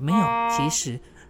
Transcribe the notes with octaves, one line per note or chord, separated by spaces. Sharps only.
A#3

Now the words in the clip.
没有，其实